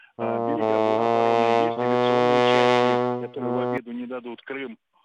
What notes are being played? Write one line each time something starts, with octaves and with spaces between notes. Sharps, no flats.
A#2
A2
A#2
B2
B2